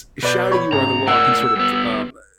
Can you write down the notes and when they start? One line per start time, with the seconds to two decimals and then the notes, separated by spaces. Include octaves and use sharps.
0.23 B2 B4 D5 G6
0.52 C#5 B5
0.72 G#1 C#3 A#5
1.07 A2 A#4 D5 F#5 E6
1.56 G2 B3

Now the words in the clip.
shouting "You are the law" can sort of um,